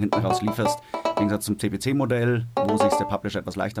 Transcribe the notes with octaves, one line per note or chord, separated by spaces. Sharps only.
E4
F#4
E4
D4
E4
E4
E4
C#4
A3
C#4
D4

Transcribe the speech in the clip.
hinten raus lieferst. Im Gegensatz zum CPC-Modell, wo sich der Publisher etwas leichter